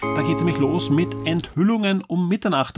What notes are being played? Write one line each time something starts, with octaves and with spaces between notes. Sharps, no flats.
A2 C#4 G#4 C6 C#7